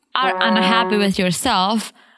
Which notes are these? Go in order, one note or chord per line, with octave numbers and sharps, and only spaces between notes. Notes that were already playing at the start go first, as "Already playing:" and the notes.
F#3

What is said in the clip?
are unhappy with yourself,